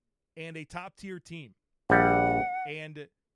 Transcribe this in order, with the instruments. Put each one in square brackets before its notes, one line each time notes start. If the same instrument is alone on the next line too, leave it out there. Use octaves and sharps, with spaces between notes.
[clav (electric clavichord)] A#1 G3 [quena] F#5